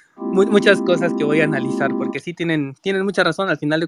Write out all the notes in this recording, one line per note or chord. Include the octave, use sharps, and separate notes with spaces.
G#3 A#3 C4 E4 F4 G4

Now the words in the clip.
muchas cosas que voy a analizar, porque sí tienen, tienen mucha razón, al final de